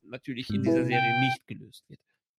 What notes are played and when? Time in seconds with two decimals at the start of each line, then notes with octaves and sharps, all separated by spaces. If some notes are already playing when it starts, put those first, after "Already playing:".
0.50 G#2 G3
0.66 E4 G#4 B4
0.79 C3
0.92 G5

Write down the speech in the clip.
natürlich in dieser Serie nicht gelöst wird.